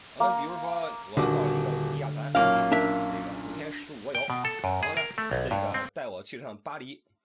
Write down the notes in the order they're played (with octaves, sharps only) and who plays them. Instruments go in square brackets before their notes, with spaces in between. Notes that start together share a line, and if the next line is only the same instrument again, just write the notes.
[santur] A#3
[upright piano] D#1 F#4 D6 [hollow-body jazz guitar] D3
[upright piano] B1 A#2 C#4 [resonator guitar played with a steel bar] A#3 F5
[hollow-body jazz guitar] D4 A#4 E5
[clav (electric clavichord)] G5
B2
A4
F#2
G#4
A#4
A3
B1
G2
C4